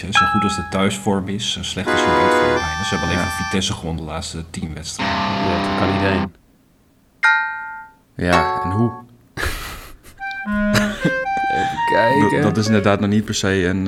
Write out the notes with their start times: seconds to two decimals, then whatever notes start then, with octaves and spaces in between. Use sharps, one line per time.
0.15 G#5 E6
1.86 B3 D#4 F4 F#4 G#4 B4
2.56 G5 A5 D6
5.00 G2 C3
7.23 A5 F6 G6 A#6 C7
8.33 F#4 A4 C#5
10.20 G5
10.46 G#3
11.01 C5
11.26 G5
11.77 A#5
12.38 B3
12.66 C#5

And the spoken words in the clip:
Hè? Zo goed als de thuisvorm is, zo slecht is hun uitvorm bijna. Ze hebben alleen Ja. van Vitesse gewonnen de laatste tien wedstrijden. Ja, dat kan iedereen. Ja, en hoe? Even kijken. Dat, dat is inderdaad nog niet per se een...